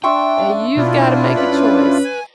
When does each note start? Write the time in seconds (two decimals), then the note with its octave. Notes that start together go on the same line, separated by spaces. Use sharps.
0.04 D4 E5 G5 C6 C#6
0.37 F#2 F5
0.77 B2 D4 E4 F4
1.37 F#2 C#4 B4
2.05 G#5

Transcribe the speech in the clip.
And you've got to make a choice